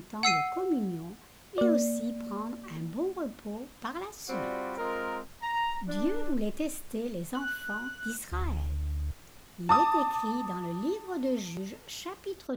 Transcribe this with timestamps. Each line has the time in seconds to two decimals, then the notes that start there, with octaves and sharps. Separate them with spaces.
0.23 F#5 E6 C7 D#7
1.58 A#3 D5
4.29 G3 C4 F4 F#4 D5 B5
4.78 G#3 C4 F4 A#4
5.43 A#5
5.88 D4
7.35 F#6
8.32 D2
9.69 A5 D6 D#6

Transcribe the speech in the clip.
temps de communion et aussi prendre un bon repos par la suite. Dieu voulait tester les enfants d'Israël. Il est écrit dans le livre de Juges chapitre